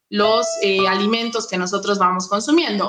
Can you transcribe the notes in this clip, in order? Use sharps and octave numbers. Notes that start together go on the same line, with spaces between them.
E5
D6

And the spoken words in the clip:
los eh, alimentos que nosotros vamos consumiendo.